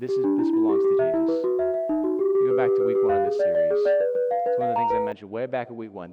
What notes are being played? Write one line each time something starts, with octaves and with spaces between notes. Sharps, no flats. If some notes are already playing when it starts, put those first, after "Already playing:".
G4
D4
E4
E4
G4
G4
E5
E4
B4
F#4
E5
E5
D#4
F#4
G4
G4
B4
G4
B4
G4
F5
G#4
D5
D5
G#4
D5
B4
B4
F5
B4
F5
A#5
B4